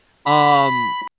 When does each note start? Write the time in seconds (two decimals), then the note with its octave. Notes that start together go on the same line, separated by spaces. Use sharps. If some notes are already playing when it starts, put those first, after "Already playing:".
0.26 B5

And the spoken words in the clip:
Um,